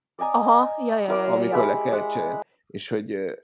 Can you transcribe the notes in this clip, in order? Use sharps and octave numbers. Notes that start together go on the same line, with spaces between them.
D5 D#5 G#5 A#5
E4 A#4 D5
G#3 G4 E5 B5
G#3 F#5